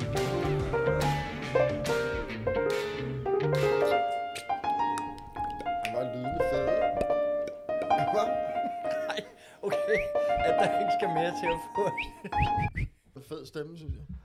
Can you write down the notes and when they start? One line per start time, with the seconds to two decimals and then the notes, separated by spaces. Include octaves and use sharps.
0.15 G4
0.25 G4
0.33 F4
0.44 G4
0.73 A#4
0.87 C5
1.02 G#5
1.55 C5
1.60 D5
1.89 A#4
2.47 C5
2.56 A#4
2.66 G#4
3.26 G4
3.33 G#4
3.43 A#4
3.52 C5
3.63 G#4
3.72 A#4
3.82 D5
3.91 F5
4.49 G5
4.64 G#5
4.79 A#5
5.36 G#5
5.66 F5
5.94 D#5
6.24 F5
6.40 C5
6.54 D5
6.67 D#5
6.81 F5
6.97 D5
7.10 D5
7.69 D#5
7.83 D#5
7.90 G5
7.98 F5
8.07 G5
8.16 F5
8.26 D#5
8.55 F5
8.84 D#5
9.72 D5
10.15 D5
10.29 F5
10.39 F5
10.49 D#5
10.58 G5
10.73 F5
10.88 F5
11.02 G#5
11.16 G5
11.31 G#5
11.46 A#5
11.75 A#5
12.32 G#5
12.46 G#5